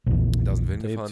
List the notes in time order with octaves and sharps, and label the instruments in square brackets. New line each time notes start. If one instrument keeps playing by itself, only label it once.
[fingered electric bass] A#1 E2